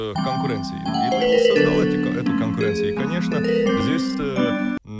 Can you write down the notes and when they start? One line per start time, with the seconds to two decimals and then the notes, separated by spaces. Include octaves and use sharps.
0.15 E3 G3 C4 G5
0.86 E3 A3 C#4 G5
0.94 F#5
1.12 C5
1.21 B4
1.32 A#4
1.45 B4
1.55 D3 F#3 B3 D4 A4
2.26 F3 A3 C#4
2.61 G#4
2.97 F3 G#3 B3
3.32 A4
3.44 A#4
3.48 B4
3.66 G3 C4 C5
4.36 G3 B3 D4 D5